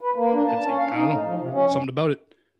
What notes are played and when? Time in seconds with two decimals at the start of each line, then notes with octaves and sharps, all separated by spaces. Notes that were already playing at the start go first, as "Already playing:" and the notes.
0.01 B4
0.16 A#3
0.34 D4
0.47 A5
0.64 C#4
0.78 F5
0.94 D#4
1.08 A2
1.24 F3
1.40 C3
1.54 C#4
1.69 G2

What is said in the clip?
it's, I don't know something about it.